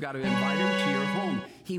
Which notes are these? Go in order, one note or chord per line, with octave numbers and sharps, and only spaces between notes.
G3 B4 C#5 G#5